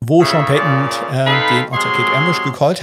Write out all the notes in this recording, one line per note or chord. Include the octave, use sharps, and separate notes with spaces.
A2 C#3 E5
A#2 C#3 D5
C4 D#4 A4 B4 F5 B5
C3 F#3 G#3 G#4 C6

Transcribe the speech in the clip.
wo Sean Payton äh, den Onside-Kick Ambush gecallt